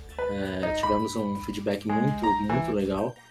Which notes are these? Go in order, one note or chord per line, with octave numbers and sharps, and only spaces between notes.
B4
D#4
B5
G#3
A#5
E3